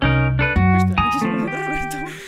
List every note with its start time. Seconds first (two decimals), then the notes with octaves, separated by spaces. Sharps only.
0.02 C2 C#4 D#4 A#4
0.39 D4 A4 B4
0.56 F#2 F#4
0.98 D#3 G#5 A#5 D#6
1.21 F3 A3
1.47 G4